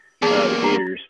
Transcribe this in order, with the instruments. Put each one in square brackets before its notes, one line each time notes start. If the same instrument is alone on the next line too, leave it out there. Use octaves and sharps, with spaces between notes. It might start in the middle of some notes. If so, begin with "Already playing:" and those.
[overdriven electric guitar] E2 A#3 [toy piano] G#4 A5
[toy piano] A#5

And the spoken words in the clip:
uh, the Gators.